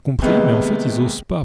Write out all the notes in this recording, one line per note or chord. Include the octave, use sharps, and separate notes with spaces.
C3 D#3 G#3 A#3 B3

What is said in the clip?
compris, mais en fait ils n'osent pas